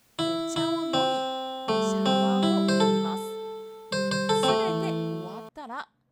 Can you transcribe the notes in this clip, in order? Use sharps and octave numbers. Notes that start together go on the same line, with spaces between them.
E4
E4
C4
G3 A3
C4
E4
C5
A4
G3 C5
C5
A4
C4
A3
E3